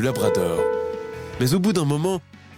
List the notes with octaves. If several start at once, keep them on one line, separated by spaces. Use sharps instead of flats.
B4
A#4
A4 B4
A4 B4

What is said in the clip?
Labrador. Mais au bout d'un moment,